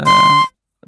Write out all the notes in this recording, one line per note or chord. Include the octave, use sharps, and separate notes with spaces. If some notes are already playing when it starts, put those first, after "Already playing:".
C6